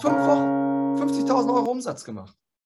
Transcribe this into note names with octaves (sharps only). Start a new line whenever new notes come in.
C#3 A#4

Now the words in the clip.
fünf Wochen 50.000 Euro Umsatz gemacht.